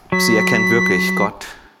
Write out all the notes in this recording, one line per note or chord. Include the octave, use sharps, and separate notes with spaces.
F#3 B6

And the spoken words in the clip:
sie erkennt wirklich Gott